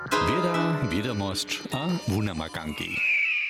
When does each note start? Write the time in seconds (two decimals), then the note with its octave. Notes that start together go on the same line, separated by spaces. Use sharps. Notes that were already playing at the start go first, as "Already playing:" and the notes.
0.11 D#4 G#4 B4 C5 E5
0.54 D4 E5
1.72 A#5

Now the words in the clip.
Wieda, Wiadomość a Wunamakanki.